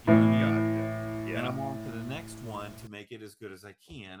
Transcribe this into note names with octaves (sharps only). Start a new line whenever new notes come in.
A2 E3